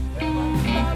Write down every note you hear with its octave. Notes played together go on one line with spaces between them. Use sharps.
D#4
A#3 D5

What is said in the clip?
Levanta